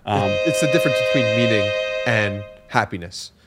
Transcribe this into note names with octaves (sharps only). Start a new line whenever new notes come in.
C5 D#5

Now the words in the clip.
Um, it's the difference between meaning and happiness.